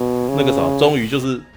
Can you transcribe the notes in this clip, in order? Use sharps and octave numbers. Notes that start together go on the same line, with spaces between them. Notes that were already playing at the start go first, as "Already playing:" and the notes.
Already playing: B2
C#3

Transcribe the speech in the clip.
那个什么，终于就是